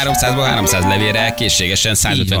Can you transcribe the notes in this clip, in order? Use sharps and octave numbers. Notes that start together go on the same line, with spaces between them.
A#2 F#5
G3 B4
A#2 G4
A#4
G3
B4
B2
G3
A#2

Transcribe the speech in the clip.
300-ból 300 levélre készségesen Így 150 van.